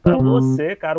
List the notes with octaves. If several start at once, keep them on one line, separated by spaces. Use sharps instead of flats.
F3
C4
C3